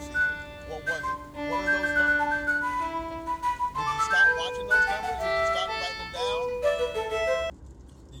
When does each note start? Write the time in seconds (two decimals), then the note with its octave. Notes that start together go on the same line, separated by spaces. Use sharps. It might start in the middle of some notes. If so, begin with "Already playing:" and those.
Already playing: D4
0.15 F#6
0.87 G6
1.03 C6
1.35 D4
1.51 B5
1.67 G6
1.83 G6
1.96 F#6
2.07 F#6
2.19 A5
2.31 G6
2.47 F#6
2.63 B5
2.79 E4
3.27 B5
3.43 B5
3.59 B5
3.75 A4 C6
3.86 D6
3.99 E6
4.11 G6
4.23 B4
4.70 A4 F#6
4.87 G5
5.03 F#5
5.19 G4 E5
5.67 A4
6.15 B4
6.63 D5 E5
6.78 B4
6.95 A4
7.10 A4 E5
7.27 C5